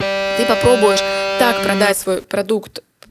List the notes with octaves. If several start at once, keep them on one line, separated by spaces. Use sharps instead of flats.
G4 D5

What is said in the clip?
ты попробуешь так продать свой продукт,